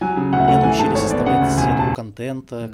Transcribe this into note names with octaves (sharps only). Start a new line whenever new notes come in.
F#3 G#5
C#3
D2 F#5
E5
A3 F#5
E3 G#5
G#2 A5
G#1 C#5
B3 D5
C#3 F#5
D2
E1 G#5
A5